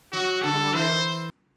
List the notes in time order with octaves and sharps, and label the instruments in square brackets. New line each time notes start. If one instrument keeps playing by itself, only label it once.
[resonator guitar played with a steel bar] F#3 [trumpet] F#4
[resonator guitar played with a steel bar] D3 [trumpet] A4
[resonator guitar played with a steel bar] E3 [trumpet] C5